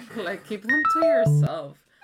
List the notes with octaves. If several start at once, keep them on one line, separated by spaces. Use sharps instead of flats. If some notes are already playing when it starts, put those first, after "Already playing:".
A#6
E6
E5
D3